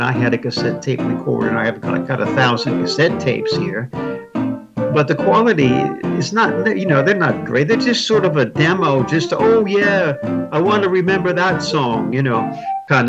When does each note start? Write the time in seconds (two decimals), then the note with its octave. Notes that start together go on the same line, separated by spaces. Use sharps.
0.15 A#2 A3 C4 D#4
0.57 G2 D3 F3 A#3 D4
0.98 C2 A#2 F3 C4 D#4 G4
1.09 F4
1.20 G4
1.30 G4
1.41 G2 D#3 A#3 D4 G4
1.83 D2 C3 F3 C4
2.24 A2 G3 C4 D#4 A#4
2.36 A4
2.46 A#4
2.57 A#4
2.67 C3 F3 C4 D#4 A#4
2.78 A4
2.88 G4
2.98 F4
3.09 F2 D#3 G3 A#3 G4
3.23 G4
3.37 A4
3.51 D#2 D3 F3
3.93 D2 C3 G3 D4 A#4
4.35 A#2 A3 C4 D#4
4.77 A#2 A3 D4 C5
4.91 D#5
5.06 D5
5.19 G2 F3 A#3 D4 C5
5.33 A#4
5.61 F2 C3 D#3 A#3 D4 G4
6.03 C3 F3 A#3 D#4
6.45 A2 G3 D4 A4
6.55 A#4
6.77 D5
6.87 D2 D3 A3 D#5
7.29 F2 D#3 A3
7.71 C3 G3 C4 D#4
8.13 D2 D3 G3 D5
8.55 G2 D3 G3 F4
8.77 G4
8.97 D#2 D#3 G3 G4
9.18 F4
9.39 F2 C3 F3 A#3 D#4 G4
9.61 G4
9.81 G2 F3 A3 D4 D5
9.95 D#5
10.10 D5
10.23 A2 F3 C4
10.66 A2 G3 A#3 D4
11.07 D#2 D#3 A3
11.28 G4
11.50 F2 D3 G3 D4 A#4
11.70 A#4
11.91 D2 C3 F3 F5
12.33 C3 D#3 A3 G5
12.44 F5
12.55 F5
12.65 G5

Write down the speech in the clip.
I had a cassette tape recorder, and I have got, got a thousand cassette tapes here. But the quality is not, you know, they're not great. They're just sort of a demo, just, oh, yeah, I want to remember that song, you know, kind